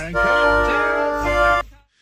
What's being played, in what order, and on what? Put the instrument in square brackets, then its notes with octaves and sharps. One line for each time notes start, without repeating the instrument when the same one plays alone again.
[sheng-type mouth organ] F4 A#4 D5
D4
G#4
D4
F4 D5 F5